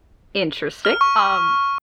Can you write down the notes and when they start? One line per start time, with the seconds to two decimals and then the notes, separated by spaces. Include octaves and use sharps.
0.85 F6
1.01 C#6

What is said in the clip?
Interesting. um